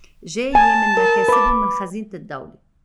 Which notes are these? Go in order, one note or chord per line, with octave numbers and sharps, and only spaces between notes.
G#5 A5
A#4
B4 B5 D6